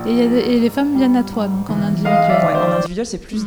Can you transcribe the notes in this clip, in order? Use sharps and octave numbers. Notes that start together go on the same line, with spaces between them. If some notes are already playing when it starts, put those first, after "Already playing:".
Already playing: A#1
G#2
G#2
G3
G#2
E3
G#3 D#5 F5
D5 E5
D#3
C5 D5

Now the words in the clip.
Et, les femmes viennent à toi, donc en individuel Ouais, en individuel, c'est plus mm.